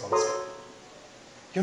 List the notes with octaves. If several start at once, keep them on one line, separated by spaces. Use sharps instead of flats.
F#4 A4 C#5 A#5 C6 D#6